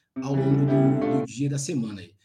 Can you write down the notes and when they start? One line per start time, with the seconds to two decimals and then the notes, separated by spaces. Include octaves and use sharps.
0.16 C3
0.34 E3 G3
0.51 D3
0.68 G3 B3 E4 G4
0.84 D3
1.01 A3 D4 F4